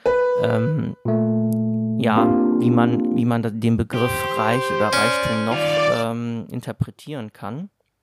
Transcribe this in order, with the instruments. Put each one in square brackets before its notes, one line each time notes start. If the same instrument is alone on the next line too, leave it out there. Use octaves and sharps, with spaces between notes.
[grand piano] B4
[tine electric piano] A#2 A3
A#3 C4 D4 F4 G4
[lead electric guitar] G4 [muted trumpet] C5
[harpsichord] C#4 [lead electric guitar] D5
[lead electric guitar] D#3 F4 [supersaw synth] D5